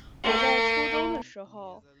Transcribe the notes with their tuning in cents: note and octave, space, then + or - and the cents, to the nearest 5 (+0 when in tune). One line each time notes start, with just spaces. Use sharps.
A#3 -45